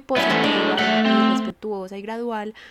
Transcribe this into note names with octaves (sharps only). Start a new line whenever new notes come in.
F#3 G3 B3 C#4 E4
E3 A3 C5
A2 G#3 D4
A3 E5 F#5
C4